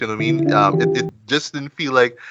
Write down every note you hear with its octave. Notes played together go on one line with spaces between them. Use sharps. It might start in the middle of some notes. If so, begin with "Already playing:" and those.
D3 E4
E4
D4 F4
E3 G4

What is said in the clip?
You know what I mean? Um it, it just didn't feel like,